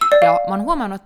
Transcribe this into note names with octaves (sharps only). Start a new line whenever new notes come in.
E6
D5
F5